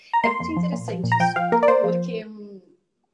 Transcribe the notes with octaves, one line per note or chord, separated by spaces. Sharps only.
A#5
A#3 C6
F2
F3
A#2
F3
A#2
A#5
F3 G5
F3 F5
A#3 A#4
D5
A#3 C5
F3